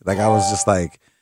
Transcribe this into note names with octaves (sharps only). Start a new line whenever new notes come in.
A#4 D5 G5 A5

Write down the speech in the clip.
Like I was just like